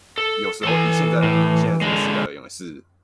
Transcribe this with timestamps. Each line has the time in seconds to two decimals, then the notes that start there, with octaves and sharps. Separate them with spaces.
0.18 A4
0.63 E3 A4 G#5
1.23 A2
1.81 D3 G#3